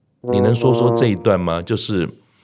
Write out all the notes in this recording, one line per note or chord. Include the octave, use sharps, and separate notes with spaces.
B2
A#2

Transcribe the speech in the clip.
你能说说这一段吗？就是